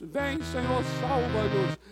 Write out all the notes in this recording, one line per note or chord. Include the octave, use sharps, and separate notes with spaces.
E2
E2
C3
D#3
E2
C3
D#3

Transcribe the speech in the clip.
Vem, Senhor, salva-nos.